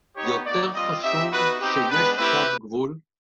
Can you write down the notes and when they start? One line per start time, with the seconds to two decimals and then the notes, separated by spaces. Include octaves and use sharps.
0.16 B3 D#4 G4 C#5
0.45 A#3 D#4 F#4 D5
0.73 G3 C4 F4 D#5
1.03 C4 D#4 G4 E5
1.31 B3 D#4 F#4 B4
1.60 C4 D#4 G4
1.89 G#3 B3 D4 B4
2.18 A3 C4 E4 G4 B4